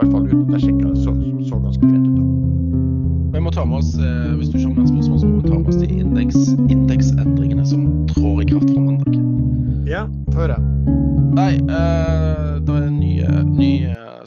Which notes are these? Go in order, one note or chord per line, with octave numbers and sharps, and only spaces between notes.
C2 C#4
C3 D4
D4
C2 C#4
C2
C3
C2
C3 C4
E2
E2
C3
E2
E2
D#2
D#2
D3
D#2 C4
B3
D3
A#3
D#2
G#3
C#2 E3
F3
C#2
F#3
C#3
B3
C#3 C#4
C4
B3
C#2 C4
C#3
D#2 C#4
C#3
D4
D#2
D#2 D4
C#3
D4
C#4
C#3
B2 D4
C#2
C#2
C#2
C#2
C#2
D#2 C#4
C#3
C#4
D#2
D#2
D#2
D#2
D3
F2
D3
F2 C#4